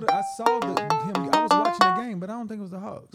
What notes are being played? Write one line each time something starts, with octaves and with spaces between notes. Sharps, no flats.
G5
A#4
C#3
G#3
A4
C#3
D#4
D4
F4
F#4